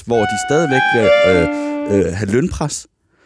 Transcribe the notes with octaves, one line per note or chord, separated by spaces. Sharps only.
F#5
G5 G#5
D5 F5
D4